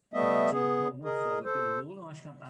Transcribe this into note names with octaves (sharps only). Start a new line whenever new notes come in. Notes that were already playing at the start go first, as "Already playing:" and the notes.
G3 A3 B3 D#5 E5
B3 G#4
G#4 A#4 D#5
A4 C5